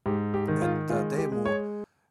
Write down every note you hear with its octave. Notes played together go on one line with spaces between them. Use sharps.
G#2 G4
G4
D#3
F4
G#3 F4
G4
G#3
C#5